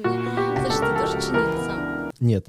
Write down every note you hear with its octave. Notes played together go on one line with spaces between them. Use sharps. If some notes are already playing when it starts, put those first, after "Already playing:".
A#2 F#4
B3
G4
D4
C#2 A4
A#4
F3 A4
C#2
E3 A#4
B3
D4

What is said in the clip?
меня. Саша, ты тоже чинил сам? Нет,